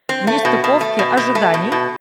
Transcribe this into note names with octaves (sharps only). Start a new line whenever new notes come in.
C4
A3
B2
B2
A3
B2
B2
A3
B2
B2